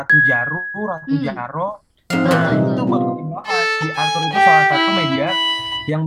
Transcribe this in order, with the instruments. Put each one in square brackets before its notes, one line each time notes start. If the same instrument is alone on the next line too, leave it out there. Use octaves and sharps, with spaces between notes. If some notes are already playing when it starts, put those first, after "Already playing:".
[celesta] G#6
[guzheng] G#2 F5 [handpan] F3 C4
[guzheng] A#2 E3
[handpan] C3 G3 D#4
B3 F4
[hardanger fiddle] A4
G#5
G4
E4
B5